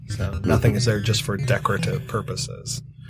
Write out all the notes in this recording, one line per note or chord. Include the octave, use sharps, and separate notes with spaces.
G#2
F#2
E2
F#2
E2
F#2
B2
A2
G#2
A2
C#3
B2
E3
D3
C#3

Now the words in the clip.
So nothing is there just for decorative purposes.